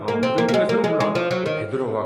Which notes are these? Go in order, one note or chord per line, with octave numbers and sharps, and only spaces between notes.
A#3
C4
A#3
A#3
G#3
A#3
G#3
G#3
F3
F#3
D#3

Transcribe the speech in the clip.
어, 그들 중에서는 물론 베드로와